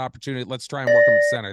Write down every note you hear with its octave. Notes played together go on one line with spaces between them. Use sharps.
D5 A#6